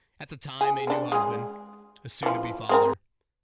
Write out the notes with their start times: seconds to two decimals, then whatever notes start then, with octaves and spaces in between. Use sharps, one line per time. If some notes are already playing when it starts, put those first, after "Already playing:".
0.61 G#4
0.87 C4 D4
1.12 G#3 G#4
2.23 E3 F3
2.69 G#3 C4 A#4